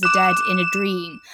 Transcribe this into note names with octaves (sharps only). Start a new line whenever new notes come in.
D6 F#6 E7